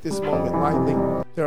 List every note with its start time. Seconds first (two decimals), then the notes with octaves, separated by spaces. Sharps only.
0.11 G3
0.32 F2
0.54 E3
0.74 C3
0.96 G3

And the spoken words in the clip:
this moment lightly. There